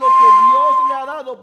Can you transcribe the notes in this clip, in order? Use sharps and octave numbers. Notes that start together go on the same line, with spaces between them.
C6